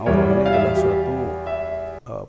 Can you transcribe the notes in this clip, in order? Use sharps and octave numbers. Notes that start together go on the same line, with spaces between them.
E2 E3 G3 C#5
D5
F5
E5
G4
E5